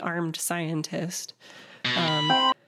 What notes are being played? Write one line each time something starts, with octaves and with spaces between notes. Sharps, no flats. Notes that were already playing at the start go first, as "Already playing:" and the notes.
B2
B5
C4 G5 C6